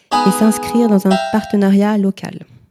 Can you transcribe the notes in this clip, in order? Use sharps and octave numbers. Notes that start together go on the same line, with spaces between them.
G#3 B3 D#4 G#4 B4 G#5
E5 F5 G5 A#5